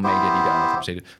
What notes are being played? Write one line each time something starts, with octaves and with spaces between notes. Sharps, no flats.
B3 E4 G4 C5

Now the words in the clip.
media die de aandacht aan besteden.